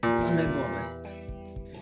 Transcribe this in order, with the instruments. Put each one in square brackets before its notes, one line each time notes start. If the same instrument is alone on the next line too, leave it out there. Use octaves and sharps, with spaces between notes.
[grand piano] A#2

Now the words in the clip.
a ne bolest.